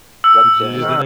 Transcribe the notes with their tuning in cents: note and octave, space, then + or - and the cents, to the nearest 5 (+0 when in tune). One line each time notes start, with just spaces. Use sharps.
E6 +5